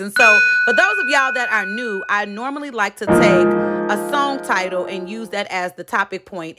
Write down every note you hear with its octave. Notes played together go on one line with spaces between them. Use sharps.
F#6 D#7
F3 G#3 A#3 D#4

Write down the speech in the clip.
And so, for those of y'all that are new, I normally like to take a song title and use that as the topic point.